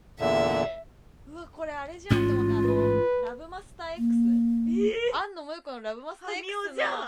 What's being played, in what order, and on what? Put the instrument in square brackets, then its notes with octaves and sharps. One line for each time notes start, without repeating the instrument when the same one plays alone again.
[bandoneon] E2 A#2 D3 [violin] E5
[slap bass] A1 G#2 C#4 [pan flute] F4
[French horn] B4
[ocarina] A#3